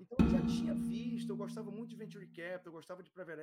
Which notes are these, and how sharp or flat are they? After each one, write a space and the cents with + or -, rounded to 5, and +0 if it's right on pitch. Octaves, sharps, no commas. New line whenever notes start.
E3 +0 A#3 +0